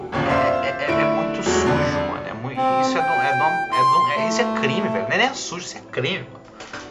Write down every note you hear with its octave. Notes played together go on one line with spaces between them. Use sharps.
G1 D#2 C#3 F3
C5 D5 E5 F5 C6
D3 A3 E4 E5 D7
E2 F#3 G#3 A3
F2 D3
C4
G5
C6
A3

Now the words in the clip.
É, é, é, é muito sujo, mano. É mu- e isso é, do, é, do, é, do, é Isso é crime, velho. Não é nem sujo, isso é crime, mano.